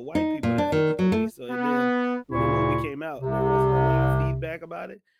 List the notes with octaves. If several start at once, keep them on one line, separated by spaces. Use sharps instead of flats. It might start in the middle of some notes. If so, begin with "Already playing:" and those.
D#4
A#2
D4
D#3
F#3
A3
B3
D2 A#2 C#3 E4 C#6
C2 C3